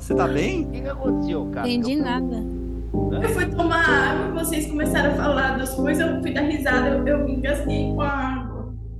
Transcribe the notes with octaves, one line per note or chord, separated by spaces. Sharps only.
C3 G3 D4 G4 C5
D3 G3 D4 G4
F3 C4 F4
G#2 D#3 G3 D4
D#3 G3 C4 G4 B4
G2 D3 F3 G#3 C4
F3 C4 G4
D3 G#3 B3
G#2 D#3 G#3 C4